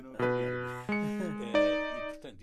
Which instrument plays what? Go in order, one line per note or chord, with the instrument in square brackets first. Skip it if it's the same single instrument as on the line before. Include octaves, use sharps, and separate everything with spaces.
[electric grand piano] B2 B4
G#3 C#7
D#4 D5